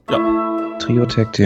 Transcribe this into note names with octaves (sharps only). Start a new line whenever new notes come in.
A3 E4 E5
E5
E5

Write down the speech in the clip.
Ja. Trio Tag Team.